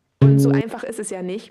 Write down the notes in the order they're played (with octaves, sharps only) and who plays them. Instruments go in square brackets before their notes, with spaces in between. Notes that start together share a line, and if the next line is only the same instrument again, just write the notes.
[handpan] C#3